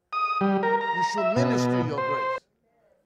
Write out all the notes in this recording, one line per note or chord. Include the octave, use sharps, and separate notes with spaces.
D#6
G3
A#4
A#5
E5
B2
C5